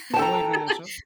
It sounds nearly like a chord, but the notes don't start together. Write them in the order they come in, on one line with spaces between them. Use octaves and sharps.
A5 G5 A4 A#5